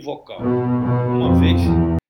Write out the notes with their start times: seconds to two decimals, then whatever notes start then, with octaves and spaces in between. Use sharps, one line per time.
0.41 B2
0.82 B2
1.24 F2
1.65 E2